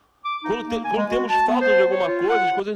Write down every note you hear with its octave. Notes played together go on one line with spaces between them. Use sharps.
D6
D#4
A#3
G#5
G#3
F#4
A5
B3
C5
C#5
F4
F#5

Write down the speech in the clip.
quando, te, quando temos falta de alguma coisa, as coisas